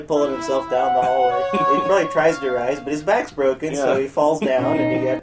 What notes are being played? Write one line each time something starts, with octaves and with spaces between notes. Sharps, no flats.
E4
F#5
C#5
F5
B2 D3 C#4 D#4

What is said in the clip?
pulling himself down the hallway. He probably tries to rise, but his back's broken, so he falls down, and he have